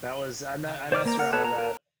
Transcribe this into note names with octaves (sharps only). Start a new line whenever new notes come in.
C5 D5 D6 F6
A#3 A#5
A#4 F#5 F6
B3 A4 C#5 A5 F#6
A#5
A#4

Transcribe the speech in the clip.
That was I, me- That I was- messed around with that.